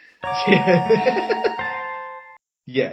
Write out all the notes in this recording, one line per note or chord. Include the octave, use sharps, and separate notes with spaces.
C#5 F#5 A#5 D6
A3
C5 A5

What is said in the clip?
yeah, yeah.